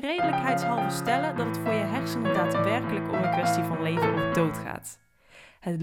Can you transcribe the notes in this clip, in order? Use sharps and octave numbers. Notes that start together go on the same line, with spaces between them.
C#3 F3 F5
G5
C#3 F3 F5
F5
C#3 F3 G5
C#3 F3 F5
A2 E3
A2 E3 E5
A2 E3
A2 E3 C#5
D5
C#5
A2 E3 D5
A2 E3
A2 E3 E5
F5
G5
A2 E3 F5
A2 E3
A#4
A2 E3 A4
C#5
A2 E3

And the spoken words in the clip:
redelijkheidshalve stellen dat het voor je hersenen daadwerkelijk om een kwestie van leven of dood gaat. Het